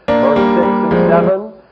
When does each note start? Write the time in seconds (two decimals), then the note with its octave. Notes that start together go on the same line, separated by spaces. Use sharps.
0.08 A#3 D4
0.36 G3 A#3
0.63 G3 A#3
0.91 F3 G#3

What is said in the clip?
verse 6 and 7,